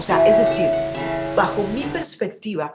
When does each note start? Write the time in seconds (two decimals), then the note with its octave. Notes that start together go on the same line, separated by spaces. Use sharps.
0.09 C#3 E3 A3 F#4
0.31 G4
0.46 F#5
0.52 E5
0.73 F#5
0.95 C#3 E3 A3 E5
1.81 D3 G3 B3 G5